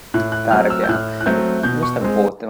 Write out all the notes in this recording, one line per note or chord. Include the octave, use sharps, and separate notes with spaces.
A2 F#6
F#6
F#3 A3 C4 F6
E6
G6
A2 F#6
F#6
F#3 A3 C4 G6
B2 G6
C#6
G#3 C4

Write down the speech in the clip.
tärkeää. Mistä me puhuttiin?